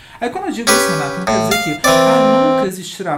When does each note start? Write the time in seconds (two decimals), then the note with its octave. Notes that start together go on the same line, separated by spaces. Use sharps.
0.67 C#4 G4 B4
1.27 A2
1.51 F5
1.84 E3 C4 D5